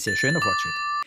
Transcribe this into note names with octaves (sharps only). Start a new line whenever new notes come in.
A6
A6
A6
D6